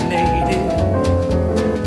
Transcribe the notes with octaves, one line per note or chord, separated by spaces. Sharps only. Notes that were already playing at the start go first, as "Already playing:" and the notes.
Already playing: B2 G#3 B3 A5
G#5
G#2 E3 A3 C4 F5
E5
F2 D3 A3 C4 C5
A2 F3 A3 C4